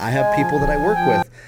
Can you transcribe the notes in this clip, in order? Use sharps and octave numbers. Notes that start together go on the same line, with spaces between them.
G#3 G#5
F3
F3
F3
F3 G5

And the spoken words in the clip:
I have people that I work with